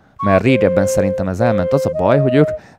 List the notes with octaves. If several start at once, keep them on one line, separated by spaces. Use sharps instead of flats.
C#6
C5
C5
D#5